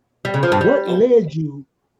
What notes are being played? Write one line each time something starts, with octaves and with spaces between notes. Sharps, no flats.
G3
C#3
F3
G2
G3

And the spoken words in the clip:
What Oh. led you